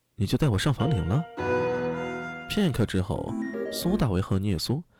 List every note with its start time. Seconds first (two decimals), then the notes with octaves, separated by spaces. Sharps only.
0.79 A#4 F5 F#7
1.37 B1 E2 F#4 B4
1.94 F5
3.16 C#4
3.28 A3 C4 E4
3.42 A#6
3.53 G4 A#4 C#5
3.66 D#5
3.85 G#1 A3 F4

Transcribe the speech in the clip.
你就带我上房顶了。片刻之后，苏大伟和聂苏